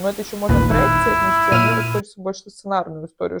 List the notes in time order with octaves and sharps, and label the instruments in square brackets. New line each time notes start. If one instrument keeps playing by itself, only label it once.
[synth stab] A1 D#2 A#2 [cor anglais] B4
[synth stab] G#1 [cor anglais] E4
[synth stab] A#2 F6 D#7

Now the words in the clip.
Но это еще можно к проекции отнести, а мне вот хочется больше сценарную историю.